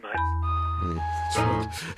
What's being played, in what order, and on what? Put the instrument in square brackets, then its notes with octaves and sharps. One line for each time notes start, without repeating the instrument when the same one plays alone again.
[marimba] E2 B5
[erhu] D#6
G#5
[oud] A2 F3 D#4